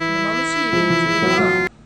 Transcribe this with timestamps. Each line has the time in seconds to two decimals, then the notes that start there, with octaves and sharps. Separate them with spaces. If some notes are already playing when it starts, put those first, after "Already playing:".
Already playing: E3 E4
0.73 F3
0.90 E3
1.06 F3
1.22 F#3
1.39 F#3 F4